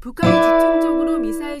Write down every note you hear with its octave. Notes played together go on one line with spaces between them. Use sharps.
E4 B4 D5